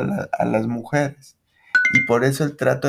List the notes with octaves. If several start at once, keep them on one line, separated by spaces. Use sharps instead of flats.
F#6
C7
C7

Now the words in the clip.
a, la- a las mujeres. Y por eso el trato